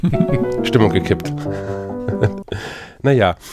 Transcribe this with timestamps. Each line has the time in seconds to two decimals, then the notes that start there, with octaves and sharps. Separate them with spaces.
0.13 F#3 E5
0.29 C#5
0.36 B2
0.43 B4
0.58 A#3 E4
0.80 E2 F#4
1.02 F#3
1.24 D3
1.45 G2 D4
1.67 G2
1.89 B3
2.12 G3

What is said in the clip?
Stimmung gekippt. naja,